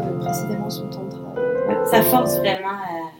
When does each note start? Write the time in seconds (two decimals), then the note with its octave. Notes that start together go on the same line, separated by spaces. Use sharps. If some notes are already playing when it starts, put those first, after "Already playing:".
Already playing: F1 F2 D3 F3 F5
0.26 F5
1.36 B4
1.55 C5
1.69 A4
1.73 B4
1.91 E2 D3 F3 C5
2.05 E5
2.20 D5
2.34 C5